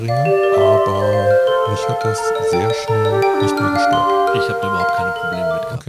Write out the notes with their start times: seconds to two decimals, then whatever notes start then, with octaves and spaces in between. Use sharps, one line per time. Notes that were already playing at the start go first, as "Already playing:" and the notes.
0.08 D5 F5
0.25 G4
0.31 D5
0.43 A#4
0.54 E5
0.61 C6
0.78 D5 C6
0.95 A#4
1.02 C5
1.13 F5
1.24 C5
1.31 F6
1.47 A4 C6
1.66 A#4
1.83 F5
2.01 F6
2.18 A#5
2.35 D5
2.53 G5
2.70 D5
2.87 A4 A#5
3.05 D5
3.11 G4
3.22 G5
3.34 D4
3.40 D5
3.57 D4 F6
3.76 F5
3.93 C6
4.05 G4 F5
4.27 A#4 F6
4.45 F5
4.63 C6
4.80 F5
4.97 A#5
5.16 A4
5.33 E5
5.51 D6